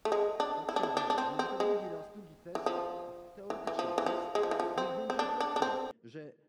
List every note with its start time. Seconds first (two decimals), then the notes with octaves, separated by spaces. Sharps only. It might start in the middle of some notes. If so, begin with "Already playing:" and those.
0.05 A3
0.12 G#3
0.40 D4
0.69 E4
0.76 D4
0.83 E4
0.97 D4
1.10 D4
1.18 C4
1.39 C4
1.60 G#3
2.55 E3
2.66 F3
3.50 E3
3.67 E3
3.79 F3
3.98 E3
4.06 F3
4.35 G#3
4.43 F3
4.51 E3
4.60 F3
4.78 C4
5.10 C4
5.19 D4
5.40 D4
5.56 D4
5.62 C4